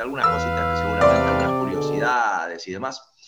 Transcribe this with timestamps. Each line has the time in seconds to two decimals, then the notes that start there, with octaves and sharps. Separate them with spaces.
0.24 E2 B4 F5 E6
1.01 C3 D5
1.72 B2 D3 G#4 A4